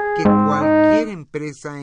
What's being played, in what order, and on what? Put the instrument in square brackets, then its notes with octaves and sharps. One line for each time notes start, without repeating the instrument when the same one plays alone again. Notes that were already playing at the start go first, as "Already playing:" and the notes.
Already playing: [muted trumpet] G#4
[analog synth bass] G#2 [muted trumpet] C4
[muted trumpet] D#4